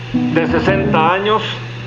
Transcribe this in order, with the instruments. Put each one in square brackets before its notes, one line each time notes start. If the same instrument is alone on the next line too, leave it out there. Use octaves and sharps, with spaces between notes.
[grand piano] D#3 [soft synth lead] B3
[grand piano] D#3
D#2
[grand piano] D#2 [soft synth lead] C#3
[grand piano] G#3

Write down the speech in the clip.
de 60 años